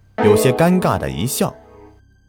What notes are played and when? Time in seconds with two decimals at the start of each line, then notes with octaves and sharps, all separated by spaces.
0.18 A3 B3 D#4 G#4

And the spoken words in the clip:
有些尴尬的一笑，